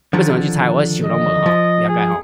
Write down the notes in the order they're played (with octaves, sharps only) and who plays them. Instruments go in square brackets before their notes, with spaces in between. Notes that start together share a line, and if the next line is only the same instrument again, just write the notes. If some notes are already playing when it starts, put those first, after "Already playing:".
[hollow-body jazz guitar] D3 D#3 F3
[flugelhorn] D#5
[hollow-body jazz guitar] F3
[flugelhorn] G#4